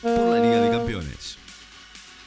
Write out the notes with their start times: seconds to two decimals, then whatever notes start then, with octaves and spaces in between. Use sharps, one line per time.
0.05 A#3